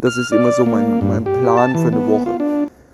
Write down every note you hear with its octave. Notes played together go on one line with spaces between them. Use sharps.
F6
D5
A#3
G2
G4
A5
E3
B3
F4
D4